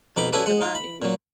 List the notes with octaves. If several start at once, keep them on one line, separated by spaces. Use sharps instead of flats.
F2 B2 D#4 B5 D6
C#4 E4 F#4 A4 B4 D5
G#3 F#5
D#4 F4
B5
A#2 F#3